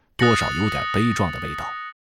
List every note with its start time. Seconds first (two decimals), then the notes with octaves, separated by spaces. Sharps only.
0.19 D#6 F#6 A6 A#6 C#7 F#7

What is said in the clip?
多少有点悲壮的味道。